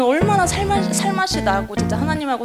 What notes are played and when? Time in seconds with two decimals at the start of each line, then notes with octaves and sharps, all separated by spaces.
0.21 A2 D#3 F#3 A3
0.41 F#1 D#2
0.75 F3 G#3 A#3
1.31 A#1 A3
1.77 A#1 F#2 F3 A#3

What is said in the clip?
얼마나 살맛, 살맛이 나고 진짜 하나님하고